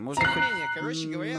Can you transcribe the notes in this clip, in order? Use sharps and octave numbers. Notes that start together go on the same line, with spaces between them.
A#5 F#6 C7